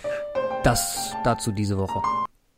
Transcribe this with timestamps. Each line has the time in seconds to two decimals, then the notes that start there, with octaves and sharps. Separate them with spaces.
0.04 D5
0.35 C5
0.50 G5
0.66 F5
0.96 G5
1.11 A5
1.89 A#5
2.04 C6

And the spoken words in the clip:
das dazu diese Woche.